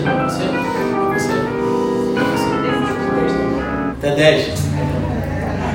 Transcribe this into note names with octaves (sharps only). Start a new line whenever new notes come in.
D3 F3 G#3 C4 D#4 G5
E5
F5
B4
A#4
E3 G3 B3 D#4 A4
G4
G#4
A4
E3 G3 B3 A#4
C#3 E3 G#3 C4 B4
A#4
A4
G#4
G#4
F3 G#3 C#4 G4
C#3 F#3 A3 D4 G#4